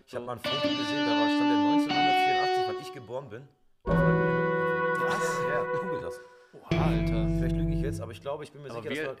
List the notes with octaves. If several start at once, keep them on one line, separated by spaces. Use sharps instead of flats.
D4
D4
F#4
E3 F#3 F#4 G4 B4 C#5
G1 E3